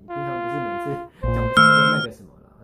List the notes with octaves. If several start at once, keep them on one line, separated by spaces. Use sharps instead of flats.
F4
A#1 A#2 C5
D#3 A3 E6 F6